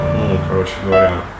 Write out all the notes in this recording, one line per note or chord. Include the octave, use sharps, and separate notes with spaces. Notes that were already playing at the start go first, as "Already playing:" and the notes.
Already playing: F2 D3 F3 A#3 D5
E5